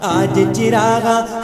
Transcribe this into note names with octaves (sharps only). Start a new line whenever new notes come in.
C2 A2